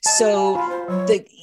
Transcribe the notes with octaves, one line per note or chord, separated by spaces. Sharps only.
D#5 A5
F#4
F5 G#5
F4 B5
C5
F#3 C#5